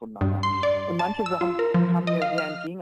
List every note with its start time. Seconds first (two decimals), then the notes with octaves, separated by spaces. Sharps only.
0.21 G2
0.43 C6
0.63 D5
0.99 A5
1.26 E6
1.41 F4
1.59 A#4
1.74 F3
2.07 D#5
2.22 F5
2.38 F6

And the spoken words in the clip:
wunderbar. Und manche Sachen kamen mir sehr entgegen.